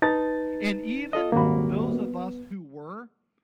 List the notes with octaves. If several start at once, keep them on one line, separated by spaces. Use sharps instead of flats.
D#4 B4 A5 A6
F4 A4 D#5
D#1 G#1 A#3 F#4 B5
B3